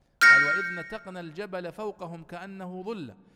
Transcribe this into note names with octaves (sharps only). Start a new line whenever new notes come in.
F6 G6 A#6 C#7